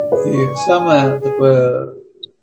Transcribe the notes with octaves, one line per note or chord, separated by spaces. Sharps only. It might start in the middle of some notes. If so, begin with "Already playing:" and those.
Already playing: D5
G#4 B4
C#6
G#5
G#5
G#4
G#4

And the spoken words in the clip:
и самое такое